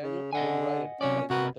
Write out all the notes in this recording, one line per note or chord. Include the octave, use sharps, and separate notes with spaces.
C#3
D3 D#5 F#5 G#5
C3 F#3 C#4 D5
C3 F#4 A#4 B4